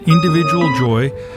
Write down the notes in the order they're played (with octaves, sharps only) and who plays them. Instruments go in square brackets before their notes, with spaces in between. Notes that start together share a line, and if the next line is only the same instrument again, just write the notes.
[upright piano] C#4 [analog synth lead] D#6
[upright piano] D#3
C#4
[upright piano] C4 [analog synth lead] B5